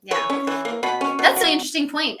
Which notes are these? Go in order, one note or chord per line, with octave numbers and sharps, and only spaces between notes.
E3 C#5
C#4
E3
A#3
B2 B5
C#4
B2
F#3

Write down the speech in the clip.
yeah, that's an interesting point.